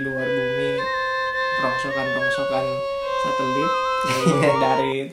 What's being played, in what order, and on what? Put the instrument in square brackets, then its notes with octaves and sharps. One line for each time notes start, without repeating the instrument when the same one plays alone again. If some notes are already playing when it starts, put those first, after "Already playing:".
Already playing: [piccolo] G#6
[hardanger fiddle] B4
[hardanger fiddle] C5 [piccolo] A6
[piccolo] A#6
A6
[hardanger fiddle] C5
[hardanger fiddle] C#5 [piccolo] A#6
[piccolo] A6
G#6
F#6
[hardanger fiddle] C5
[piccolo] E6
D#6
E6
[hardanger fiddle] B4 [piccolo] D#6
[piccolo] D6
C6
[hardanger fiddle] A#4 [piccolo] C#6
[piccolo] D6
C#6
B5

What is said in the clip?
luar bumi rongsokan rongsokan satelit untuk menghindari